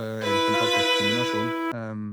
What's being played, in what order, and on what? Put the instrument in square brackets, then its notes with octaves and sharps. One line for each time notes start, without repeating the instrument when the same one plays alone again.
[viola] E4 [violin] B4
[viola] F4
E4